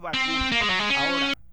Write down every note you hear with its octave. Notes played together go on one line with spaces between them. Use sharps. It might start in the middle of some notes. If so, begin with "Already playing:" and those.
C4
A#3
G#3
F#3
G#3
C#4